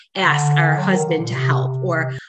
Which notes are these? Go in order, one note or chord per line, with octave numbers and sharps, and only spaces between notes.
D3
F#3
D#3
D3
A#2
C3
C3
C3